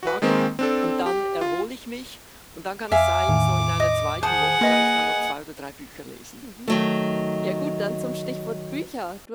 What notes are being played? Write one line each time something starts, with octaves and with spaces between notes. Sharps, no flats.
F#4 B4
D#3 G#3 A#3 C4
C4 D4 A4
G4
F4
F2 E5 F5 G#5 D6
E2 A2 D#3
D#5
G#4 C5 F#5 A5 D#6
A#3 B4 D#5 B5
D#3 F#3 A3